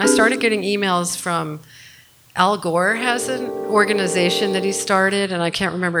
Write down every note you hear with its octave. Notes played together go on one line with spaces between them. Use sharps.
C4 D4 G4 G#4 B4
A3 C4 D4 G4 A#4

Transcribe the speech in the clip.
I started getting emails from Al Gore has an organization that he started, and I can't remember.